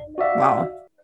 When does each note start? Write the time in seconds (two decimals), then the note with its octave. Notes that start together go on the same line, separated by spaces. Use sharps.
0.18 F#4 D5 E5 F5